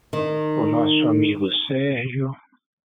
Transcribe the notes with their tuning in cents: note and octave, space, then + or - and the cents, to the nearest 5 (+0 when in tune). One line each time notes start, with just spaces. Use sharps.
D#3 -20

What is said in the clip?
o nosso amigo Sérgio,